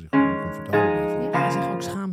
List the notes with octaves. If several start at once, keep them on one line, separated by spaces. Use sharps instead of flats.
D#3 G#3 C#4
F3 G#3 D#4 G#4
F#2 C#3 F3 A#3 F4